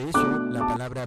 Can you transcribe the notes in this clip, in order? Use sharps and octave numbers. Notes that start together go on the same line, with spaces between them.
B2 A3 D4 D6 F#6
A5 D6